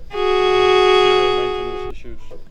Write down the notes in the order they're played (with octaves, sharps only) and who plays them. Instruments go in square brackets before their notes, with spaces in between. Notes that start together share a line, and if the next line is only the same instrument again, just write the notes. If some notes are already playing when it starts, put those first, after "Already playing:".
[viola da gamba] F#4 G#4